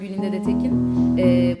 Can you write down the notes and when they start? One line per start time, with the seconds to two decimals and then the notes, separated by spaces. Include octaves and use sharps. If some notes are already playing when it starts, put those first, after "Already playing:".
0.18 G#3
0.45 E2
0.71 B2
0.96 E2
1.23 B2